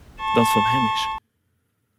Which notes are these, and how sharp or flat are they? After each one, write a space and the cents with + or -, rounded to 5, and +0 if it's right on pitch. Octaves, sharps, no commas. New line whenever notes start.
A5 +0 C#6 -35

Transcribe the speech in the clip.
dat van hem is.